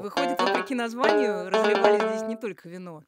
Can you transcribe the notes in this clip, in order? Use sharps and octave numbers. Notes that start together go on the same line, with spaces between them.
F3
F#3
G3
F#3
A3
G#3
A3
G#3
G3
G#3
A3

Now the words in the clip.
Выходит, вопреки названию, разливали здесь не только вино.